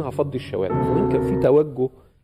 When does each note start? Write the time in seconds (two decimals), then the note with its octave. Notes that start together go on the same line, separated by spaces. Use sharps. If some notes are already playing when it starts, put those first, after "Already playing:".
Already playing: F#1 F#2 D3
0.70 D2 C3 F#3 A#3 A4
1.12 A#4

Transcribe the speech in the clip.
هفضي الشوارع. فهنا كان في توجه